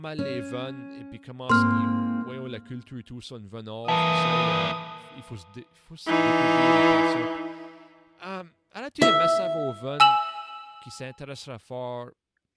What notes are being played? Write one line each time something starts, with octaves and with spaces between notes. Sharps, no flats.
C#4
G#2 A#3 C4 C6 F6
E3 A#3 E4 A5 D#6
E3 D#4
E5
G#5 E6 E7 F#7